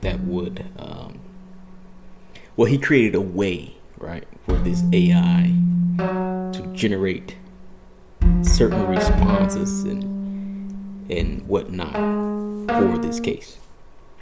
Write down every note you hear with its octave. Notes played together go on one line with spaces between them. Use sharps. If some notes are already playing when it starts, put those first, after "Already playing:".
F#3
F3
F#3
F3
F3
F#3
G#3
G3
F#3
G3
G3
G#3
A#3